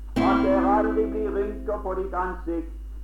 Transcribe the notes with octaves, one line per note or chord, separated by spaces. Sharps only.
C4 E4